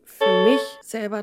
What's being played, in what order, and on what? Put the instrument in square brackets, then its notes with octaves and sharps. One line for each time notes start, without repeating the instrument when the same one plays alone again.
[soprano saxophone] A4 [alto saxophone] C#5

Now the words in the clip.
für mich selber